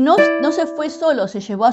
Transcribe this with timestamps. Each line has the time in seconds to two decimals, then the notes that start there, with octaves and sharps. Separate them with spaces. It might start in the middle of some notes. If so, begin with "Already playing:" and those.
0.17 E4 D5